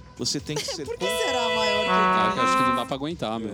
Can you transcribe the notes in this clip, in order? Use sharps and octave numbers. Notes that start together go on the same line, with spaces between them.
B4 E5
F#3
C4